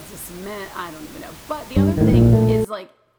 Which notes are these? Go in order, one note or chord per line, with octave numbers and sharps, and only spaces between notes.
G2
A2 D#3
A#1 A#2
A3